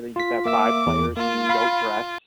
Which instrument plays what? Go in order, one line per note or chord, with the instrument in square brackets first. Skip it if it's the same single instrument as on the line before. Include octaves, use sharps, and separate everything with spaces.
[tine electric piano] F4 B6
[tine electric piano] A#3 E5 E6 [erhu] D6
[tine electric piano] E2
[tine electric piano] A#3 [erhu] F4
[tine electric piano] F5 B5